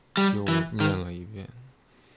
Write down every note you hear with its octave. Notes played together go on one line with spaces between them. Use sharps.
G3
E3
D#3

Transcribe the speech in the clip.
又念了一遍，